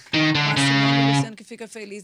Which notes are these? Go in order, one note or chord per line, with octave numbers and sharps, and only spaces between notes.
D#3
D3
C#3